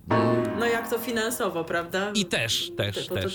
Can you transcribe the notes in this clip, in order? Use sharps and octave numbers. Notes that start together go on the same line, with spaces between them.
F2 A#2 A3 D#4 F#4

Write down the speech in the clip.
Mm, No jak to finansowo, prawda? I też, też, Bo to też.